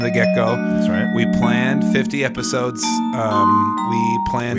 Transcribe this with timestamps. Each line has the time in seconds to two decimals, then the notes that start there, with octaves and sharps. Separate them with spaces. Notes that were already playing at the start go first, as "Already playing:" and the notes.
0.01 F#3 D#5
0.24 D#5
0.47 A3 D4 F#4 D#5
0.94 F#3
1.42 A3 D4 F#4
1.90 A#3
2.37 D#4 F#4
2.83 A#3 A5
3.31 D#4 F#4 C6
3.77 G3 A#5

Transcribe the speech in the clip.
the get go. That's right. We planned 50 episodes. Um, we planned.